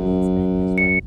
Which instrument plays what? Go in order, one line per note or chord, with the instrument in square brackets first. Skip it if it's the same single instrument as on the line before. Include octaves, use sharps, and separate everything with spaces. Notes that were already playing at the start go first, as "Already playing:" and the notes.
Already playing: [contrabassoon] F#2
[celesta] C#7